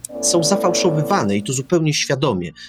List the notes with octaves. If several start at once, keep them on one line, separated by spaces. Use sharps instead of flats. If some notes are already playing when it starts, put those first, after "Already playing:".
A2 B3 C#4 D5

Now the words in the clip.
są zafałszowywane i to zupełnie świadomie,